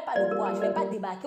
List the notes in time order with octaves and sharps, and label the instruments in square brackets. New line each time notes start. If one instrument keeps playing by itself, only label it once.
[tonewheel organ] G3 A#3 F4 [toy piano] D5
[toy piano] A#4
A#4
D5
[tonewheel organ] G3 A#3